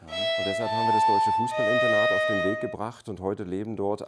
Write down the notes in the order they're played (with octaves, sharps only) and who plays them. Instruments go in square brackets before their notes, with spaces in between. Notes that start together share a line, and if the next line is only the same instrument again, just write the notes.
[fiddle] E5
A5
D#5